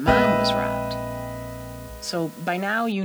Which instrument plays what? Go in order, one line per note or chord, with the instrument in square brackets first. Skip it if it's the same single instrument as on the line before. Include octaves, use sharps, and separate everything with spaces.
[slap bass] A#1 C4 [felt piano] G#3 A#3 G5 [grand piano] B4 D#5 E5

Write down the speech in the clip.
mom was robbed. So by now, you